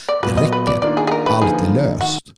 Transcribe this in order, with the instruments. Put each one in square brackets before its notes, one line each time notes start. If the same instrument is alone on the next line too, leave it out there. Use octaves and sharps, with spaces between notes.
[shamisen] D5
[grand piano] A#2 F#3 B3 [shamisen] B4
[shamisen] D#5
B4
D5
[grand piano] D#3 A#3 D4 F4 [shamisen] D5
[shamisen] G#4
G#4
A#4
B4
[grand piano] D3 F3 A#3 D#4 [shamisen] G#4
[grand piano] D#3 [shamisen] F#4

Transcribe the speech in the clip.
Det räcker. Allt är löst.